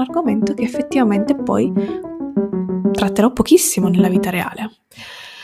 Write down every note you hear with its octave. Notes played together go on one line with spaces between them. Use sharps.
E4
C#4
G3
B3
D4
F#4
E4
D4
C#4
B3
A3
F#3
G3
F#4
E4
C#4
G3
F#3
F#3
G3
G3
G3
G3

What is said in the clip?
argomento che effettivamente poi tratterò pochissimo nella vita reale.